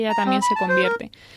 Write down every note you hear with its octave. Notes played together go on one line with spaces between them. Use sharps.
A#5
C4
B5
A5
C5
A#4